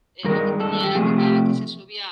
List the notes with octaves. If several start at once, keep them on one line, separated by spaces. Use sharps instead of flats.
G2 D#3 G#3 A#4
A4
G4
C3 F3 A3 G#4
G4